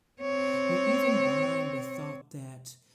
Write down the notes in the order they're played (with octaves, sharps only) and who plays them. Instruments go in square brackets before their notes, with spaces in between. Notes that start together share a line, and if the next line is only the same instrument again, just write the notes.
[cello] C4 C#5